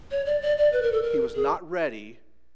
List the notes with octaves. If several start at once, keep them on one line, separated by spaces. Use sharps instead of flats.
C#5
D5
D5
D5
B4
A#4
A4
A#4
G#4